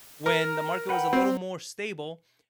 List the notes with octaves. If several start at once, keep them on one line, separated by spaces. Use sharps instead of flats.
A#4
B4 F#5 G5
C4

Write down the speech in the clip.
when the market was a little more stable,